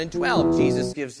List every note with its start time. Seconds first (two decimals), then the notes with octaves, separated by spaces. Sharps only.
0.14 F3
0.36 E2 E4
0.58 B2 F#3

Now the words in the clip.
and 12. Jesus gives